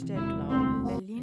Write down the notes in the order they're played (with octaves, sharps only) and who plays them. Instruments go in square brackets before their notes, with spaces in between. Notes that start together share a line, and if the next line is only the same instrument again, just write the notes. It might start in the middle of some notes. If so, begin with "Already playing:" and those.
Already playing: [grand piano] C3 E3
[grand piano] E1 [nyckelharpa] E4
[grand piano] D2 [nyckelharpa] C4
[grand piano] A#3